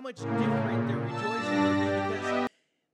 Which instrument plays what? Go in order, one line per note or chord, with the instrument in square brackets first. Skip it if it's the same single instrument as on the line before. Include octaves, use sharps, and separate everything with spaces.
[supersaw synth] A2 C#3 A#3
A#2
A5 E6
G2 D4 D5 A#6
G4
B3 G4 D#5 E5